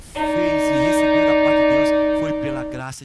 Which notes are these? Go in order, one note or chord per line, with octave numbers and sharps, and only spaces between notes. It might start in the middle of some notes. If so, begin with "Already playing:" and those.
D#4 D5